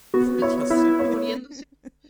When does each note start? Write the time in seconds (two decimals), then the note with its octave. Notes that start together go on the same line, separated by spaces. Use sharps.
0.14 B3 F#4
0.42 E4 C#5
0.70 B3 E4
0.99 C#5